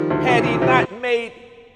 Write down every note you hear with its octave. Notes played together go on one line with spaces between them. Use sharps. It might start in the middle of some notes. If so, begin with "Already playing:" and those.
Already playing: D#3 F3 G3
D2
C3 E3 F#3
D2
C3 F3 G3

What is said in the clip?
had he not made